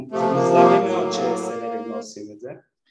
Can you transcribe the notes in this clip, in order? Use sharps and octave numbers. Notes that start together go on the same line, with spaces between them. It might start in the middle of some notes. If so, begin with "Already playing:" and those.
C3 F3 A3
A#3
A#3
A2 F#3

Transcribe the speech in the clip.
ומוזר לי מאוד שסלרים לא עושים את זה.